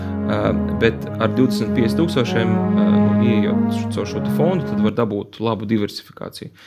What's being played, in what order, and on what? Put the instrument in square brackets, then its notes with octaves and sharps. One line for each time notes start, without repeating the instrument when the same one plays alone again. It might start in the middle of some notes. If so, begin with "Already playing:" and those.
Already playing: [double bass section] F#2 C#3 G#3
E2 C#3
G#2 G#3
F#2 C#3
G#2 F#3
G#3
G#2
G#2 A#3
F#2 C#3 G#3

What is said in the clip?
Uh, bet ar 25 tūkstošiem uh, nu, ieejot caur šo fondu, tad var dabūt labu diversifikāciju.